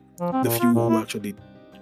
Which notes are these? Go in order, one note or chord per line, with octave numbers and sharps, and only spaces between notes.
F3
C4
A#2
F4
A#2
E4